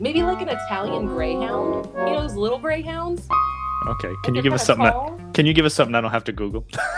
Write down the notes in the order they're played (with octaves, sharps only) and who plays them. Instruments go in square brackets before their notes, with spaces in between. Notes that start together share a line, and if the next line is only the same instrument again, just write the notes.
[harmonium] A3 E5 F#5
E5 F#5
C3 D#3 F#3 C#4
C4 F#4
F#2 E3 G#3
F#3 G3 A#3 C#5
[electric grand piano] C6 C#6 D#6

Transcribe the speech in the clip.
Maybe like an Italian greyhound. You know those little greyhounds. Okay. Can you give us something? That, can you give us something I don't have to Google?